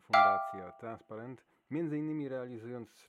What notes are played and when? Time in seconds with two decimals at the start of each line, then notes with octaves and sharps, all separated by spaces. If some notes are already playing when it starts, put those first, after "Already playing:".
0.13 E5 F5 G5 D6 E6 F6